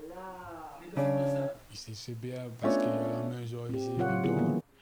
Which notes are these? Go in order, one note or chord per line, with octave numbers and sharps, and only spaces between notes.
C#3 D4 C#5
A3 B3 C#4 D4 F4 C#5
C4 G4
C#3 F#3 C4 F4 C#5 F#5
F#3
D3 B3 E4 F4 G#4
D#3 E3 G3 A#3 B3